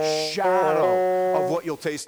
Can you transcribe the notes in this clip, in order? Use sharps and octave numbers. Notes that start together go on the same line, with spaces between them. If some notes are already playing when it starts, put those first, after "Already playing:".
Already playing: D#3
F#3
D#3
F#3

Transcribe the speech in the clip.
shadow of what you'll taste